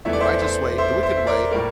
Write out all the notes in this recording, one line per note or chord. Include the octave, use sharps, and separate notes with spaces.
E2 E3 A3 E5
D5
C5 E5
C5 E5
C5 E5
C5 E5
E5
A#4 D5
A2 G3 A#3 A#4 D5